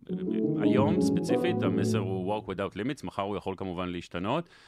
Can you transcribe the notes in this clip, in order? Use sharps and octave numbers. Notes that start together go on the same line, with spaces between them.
F#3
A3 E4
D#3
G#3 D#4
G#2
F#3 C#4 G#4
E3
B3 F#4 B4
A2
F#3 A3 C#4 F#4
A2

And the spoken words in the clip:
היום ספציפית המסר הוא work without limits, מחר הוא יכול כמובן להשתנות,